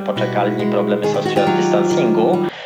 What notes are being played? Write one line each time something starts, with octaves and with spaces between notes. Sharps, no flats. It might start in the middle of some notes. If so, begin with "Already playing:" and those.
Already playing: G3
B2 E4 F#4
G#3
D#3 G#4
G4
F#4
F4 G4
F#3
D#3
G3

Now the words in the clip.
poczekalni, problemy social distancingu,